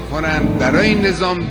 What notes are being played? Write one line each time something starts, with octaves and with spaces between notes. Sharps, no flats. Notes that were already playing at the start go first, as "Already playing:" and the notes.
F2
D#3 A3 D4
F2
D#3 A3 D4
A#2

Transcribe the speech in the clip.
کنند برای نظام